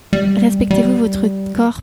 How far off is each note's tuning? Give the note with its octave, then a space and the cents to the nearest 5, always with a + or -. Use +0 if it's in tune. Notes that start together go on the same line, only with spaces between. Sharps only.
G3 +10
G3 -15